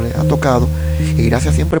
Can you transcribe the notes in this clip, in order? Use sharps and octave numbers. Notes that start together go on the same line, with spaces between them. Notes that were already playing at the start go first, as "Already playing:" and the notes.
Already playing: D#2 C5
D#3
D#2
D#3
D#2